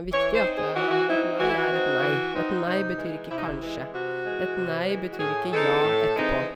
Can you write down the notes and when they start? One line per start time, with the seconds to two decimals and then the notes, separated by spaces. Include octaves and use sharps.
0.11 E3 C#5
0.33 C5
0.43 C4 D#4
0.54 G#4
0.75 E3 F#4
0.87 E4
0.91 F#4
1.07 C4 D#4 E4
1.39 E3 F#4
1.48 E4
1.57 F#4
1.70 C4 D#4
2.02 E3
2.33 C4 D#4
2.65 C3 D#4
2.97 E3 G#3
3.29 C3 E4
3.36 D#4
3.43 E4
3.61 E3 G#3
3.92 C3 F#4
4.25 E3 G#3
4.56 C3
4.88 E3 G#3
5.11 F#4
5.19 A2 G#4
5.51 E3 G#3 C4 D#4 A4
5.83 A2
6.15 E3 G#3 C4 D#4